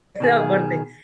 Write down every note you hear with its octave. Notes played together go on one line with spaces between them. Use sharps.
B2 D#3 G#4